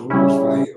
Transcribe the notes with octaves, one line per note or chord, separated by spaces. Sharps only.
C#3 G3 C#4 E4